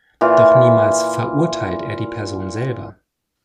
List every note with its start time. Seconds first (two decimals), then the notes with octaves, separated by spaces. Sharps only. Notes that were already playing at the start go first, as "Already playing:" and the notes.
0.21 A#2 E3 F4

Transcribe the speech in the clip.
Doch niemals verurteilt er die Person selber.